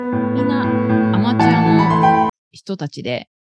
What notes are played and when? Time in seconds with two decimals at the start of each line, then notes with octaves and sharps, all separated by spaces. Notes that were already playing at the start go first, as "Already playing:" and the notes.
Already playing: B3
0.12 A2
0.38 B3
0.64 A2
0.89 A2
1.15 A2
1.39 E3 F#5 A5
1.66 E3
1.79 B5
1.90 A3 C6
2.03 G5 B5